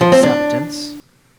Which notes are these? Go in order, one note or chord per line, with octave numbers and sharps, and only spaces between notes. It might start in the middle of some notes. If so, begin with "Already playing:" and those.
F3
C4
D4